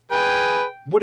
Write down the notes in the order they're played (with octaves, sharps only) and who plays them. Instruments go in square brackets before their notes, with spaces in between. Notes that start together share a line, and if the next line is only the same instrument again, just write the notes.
[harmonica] G#4 B4 [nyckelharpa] G5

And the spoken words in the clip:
What